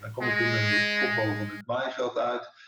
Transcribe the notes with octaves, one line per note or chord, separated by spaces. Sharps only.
G#3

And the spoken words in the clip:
Dan kom ik weer met mijn kop boven het maaiveld uit